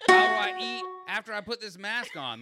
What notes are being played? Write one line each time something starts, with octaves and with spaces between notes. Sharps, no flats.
F#4